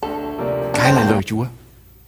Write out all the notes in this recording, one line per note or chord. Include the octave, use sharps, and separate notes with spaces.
D2 A4
C3 F3 A#3 D4
D2 D4
C4
A#3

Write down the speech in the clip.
cãi lại lời Chúa,